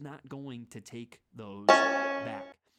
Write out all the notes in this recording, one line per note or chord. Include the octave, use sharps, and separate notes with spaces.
C#4 A5